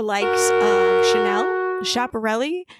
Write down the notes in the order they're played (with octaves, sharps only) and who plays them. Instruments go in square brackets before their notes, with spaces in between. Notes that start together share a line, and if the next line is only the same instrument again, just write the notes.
[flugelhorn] F#4 [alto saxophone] A#4